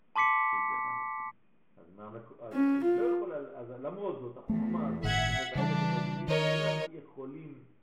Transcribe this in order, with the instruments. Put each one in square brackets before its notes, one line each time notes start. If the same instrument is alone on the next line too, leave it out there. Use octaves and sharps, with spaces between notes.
[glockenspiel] A5 C6 D6 B6 C#7
[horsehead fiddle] C#4
F4
[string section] E2 [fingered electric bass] A3
[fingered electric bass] G1 A2 D#3 [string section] E5 F#5 G#6
[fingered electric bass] C#3 G3 [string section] E3 D4
[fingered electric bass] D#3 [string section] A#4 C#5 D#5